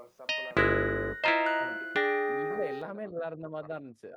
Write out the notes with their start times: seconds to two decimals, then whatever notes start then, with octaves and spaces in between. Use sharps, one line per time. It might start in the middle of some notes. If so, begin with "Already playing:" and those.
0.29 D#5 A#5
0.57 G1 G#3 E4 F#6 A#6
1.24 E4 F4 C5 D#5 A#5
1.46 F#6
1.96 D4 G#4 G5 A#6